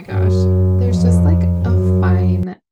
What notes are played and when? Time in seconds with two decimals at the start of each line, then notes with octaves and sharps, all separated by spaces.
0.09 F#2
0.84 F2
1.59 F#2